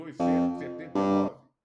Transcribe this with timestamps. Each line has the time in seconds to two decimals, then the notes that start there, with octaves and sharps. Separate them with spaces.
0.19 F2
0.95 G2